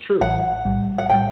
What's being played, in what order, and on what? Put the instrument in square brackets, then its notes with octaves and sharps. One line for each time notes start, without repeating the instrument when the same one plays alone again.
[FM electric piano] A1 A2 E3 [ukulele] F#5
[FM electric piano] B1 A2 G3
[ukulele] F#5
[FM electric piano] A2 G3 [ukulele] G5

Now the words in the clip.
truth.